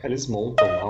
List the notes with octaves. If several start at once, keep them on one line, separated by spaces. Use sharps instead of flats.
D#5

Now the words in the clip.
Eles montam lá